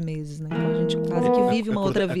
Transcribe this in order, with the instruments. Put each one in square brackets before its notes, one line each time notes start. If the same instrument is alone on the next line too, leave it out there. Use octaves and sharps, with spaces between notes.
[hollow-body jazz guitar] E3 G#3 A#3
[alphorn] B3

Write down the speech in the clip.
meses, né? Então a gente quase que vive uma outra vida.